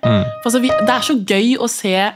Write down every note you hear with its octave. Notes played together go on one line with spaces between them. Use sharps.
D#5
D#5